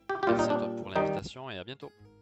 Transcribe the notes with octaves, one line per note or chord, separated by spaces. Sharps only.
G4
G4
A#2 G3 F4
D#4
D4
D#3 G3 D#4